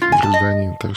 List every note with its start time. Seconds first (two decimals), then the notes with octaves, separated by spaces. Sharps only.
0.02 F4
0.12 G#5
0.23 A5
0.34 D#5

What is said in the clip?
гражданин, так